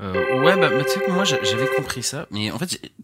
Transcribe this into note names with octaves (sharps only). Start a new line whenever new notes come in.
G4 C5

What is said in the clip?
Ouais, bah, tu sais que moi j'a- j'avais compris ça, mais en fait